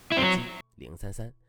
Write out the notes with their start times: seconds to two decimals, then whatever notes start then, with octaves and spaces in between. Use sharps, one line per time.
0.12 E4
0.17 C4
0.22 F#3